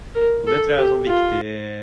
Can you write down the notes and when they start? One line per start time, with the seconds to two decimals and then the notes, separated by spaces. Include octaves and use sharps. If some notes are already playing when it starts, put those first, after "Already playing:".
0.15 A#4
0.46 A4
0.77 G4
1.07 F4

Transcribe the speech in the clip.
Og det tror jeg er en sånn viktig